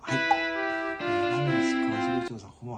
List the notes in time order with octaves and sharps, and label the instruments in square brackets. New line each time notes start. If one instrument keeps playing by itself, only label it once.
[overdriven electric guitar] E4 [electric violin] B4
[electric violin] G4
[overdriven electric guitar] D4 [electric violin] F4
[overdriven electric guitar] D4
[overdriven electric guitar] C4 [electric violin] E4
[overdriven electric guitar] C4 [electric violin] F4